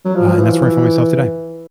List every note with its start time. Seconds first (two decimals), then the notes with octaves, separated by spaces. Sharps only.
0.05 F#3
0.15 F3
0.27 F3
0.37 E3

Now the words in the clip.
uh, and that's where I find myself today.